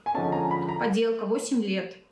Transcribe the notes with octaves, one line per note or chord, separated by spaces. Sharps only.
G#5
D3 F3 G#3 C#4 A5
A#5
B5
A#5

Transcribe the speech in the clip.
Поделка 8 лет.